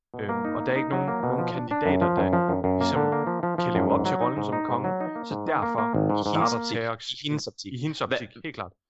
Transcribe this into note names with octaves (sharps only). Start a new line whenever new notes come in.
B2
A#3
D#4
A#3
D#4
F#3
A#3
B2
F3
D4
D4
F#2
F3
F#2
F3
F#2
F#2
A#3
D3
A#3
F3
F3
F3
F#2
G#2
F#3
D#4
G#2
D#4
G#2
F#3
D#4
A#3
G#2
D#3
A#3
A#3
G#1
G#2
G#2
A#3